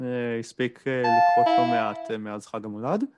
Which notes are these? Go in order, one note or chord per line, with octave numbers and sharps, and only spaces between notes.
F5 A5
E4